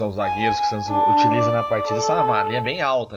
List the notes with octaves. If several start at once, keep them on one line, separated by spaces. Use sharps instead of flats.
G#5
D4
D5
A4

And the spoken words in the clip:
os zagueiros que o Santos utiliza na partida, essa é uma linha bem alta,